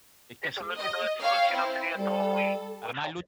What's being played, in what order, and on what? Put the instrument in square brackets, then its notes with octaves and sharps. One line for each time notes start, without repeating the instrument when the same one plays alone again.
[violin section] D#5
C#5 F5 G5
C4 E4
[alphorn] G3 [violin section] A4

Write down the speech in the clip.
Es que eso no es lo del fútbol, si no sería todo muy... Además,